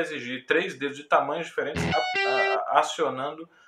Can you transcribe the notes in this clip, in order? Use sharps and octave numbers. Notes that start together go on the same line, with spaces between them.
B1 E2
F#5
G4